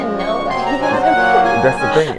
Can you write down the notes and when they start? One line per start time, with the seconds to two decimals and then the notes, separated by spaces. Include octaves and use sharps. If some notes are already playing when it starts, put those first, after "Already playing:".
Already playing: F#2 F3 G#3
0.18 C#6
0.50 C3 F#3 C4 C6
0.66 A#5
0.82 G#5
0.92 C5
1.03 F#5
1.12 A#2 F#3 A#3
1.45 G#5
1.76 D#3 G#3 C#4 G#5